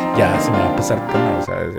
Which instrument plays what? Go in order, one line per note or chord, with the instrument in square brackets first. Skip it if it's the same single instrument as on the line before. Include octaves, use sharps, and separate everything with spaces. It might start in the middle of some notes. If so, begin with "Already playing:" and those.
Already playing: [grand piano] F3 [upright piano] C4 D#4
[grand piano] D3 [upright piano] D4 F4
[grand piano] A#3 [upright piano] C4 D#4
[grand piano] D3 [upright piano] D4 F4
[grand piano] G3
A#2
[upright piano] G4
[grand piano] C4 [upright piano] D4 F4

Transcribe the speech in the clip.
ya se me va a pasar. Pues no, o sea,